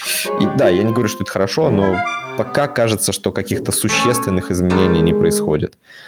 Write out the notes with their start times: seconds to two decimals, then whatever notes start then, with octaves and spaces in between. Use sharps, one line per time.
0.06 D#5
0.24 D#4 G#4 B4 C#5
0.39 D4 F#4 G4
0.63 F4
0.86 C5
1.61 E2
1.79 E4
1.92 F5
2.05 D6
2.19 C3
2.41 B3
3.89 A3 C#4
4.70 D3 D#3 G3 G#3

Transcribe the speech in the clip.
И да, я не говорю, что это хорошо, но пока кажется, что каких-то существенных изменений не происходит.